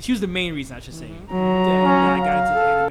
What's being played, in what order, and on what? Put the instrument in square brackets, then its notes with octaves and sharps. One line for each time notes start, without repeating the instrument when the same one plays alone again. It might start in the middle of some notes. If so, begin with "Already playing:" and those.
[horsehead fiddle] F#3 A#5
[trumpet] C#4
F5
[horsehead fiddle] A4